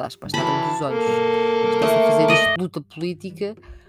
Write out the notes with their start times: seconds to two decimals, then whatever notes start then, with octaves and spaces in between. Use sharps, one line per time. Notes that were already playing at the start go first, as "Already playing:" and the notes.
0.34 E3 F#3 A5 B5
0.87 A#3 A4
1.82 A3
2.28 D5 D#5